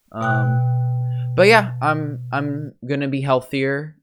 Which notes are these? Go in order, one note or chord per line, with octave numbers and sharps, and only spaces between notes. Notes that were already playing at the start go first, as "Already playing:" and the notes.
B2 G5 F#6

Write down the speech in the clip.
Um but yeah, I'm I'm to be healthier.